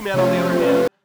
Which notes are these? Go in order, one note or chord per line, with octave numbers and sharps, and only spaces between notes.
C3 F3 A3 C#4 F4 C#5
C5
B4